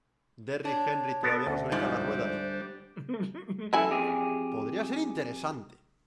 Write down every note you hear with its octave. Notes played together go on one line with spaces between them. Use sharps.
D4 C#5
B3 A4 A#4
D2 C#4
G#2 F3 G3 D4 C5
F#2 E3 E4 A4 G#5
F2 G4 G#4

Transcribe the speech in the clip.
Derrick Henry todavía no se le caen las ruedas. Podría ser interesante.